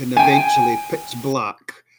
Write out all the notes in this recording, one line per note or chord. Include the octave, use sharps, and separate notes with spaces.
G5 G#5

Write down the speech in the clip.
and eventually pitch black